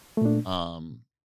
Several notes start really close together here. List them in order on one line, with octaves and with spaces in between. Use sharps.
A3 A#2 D4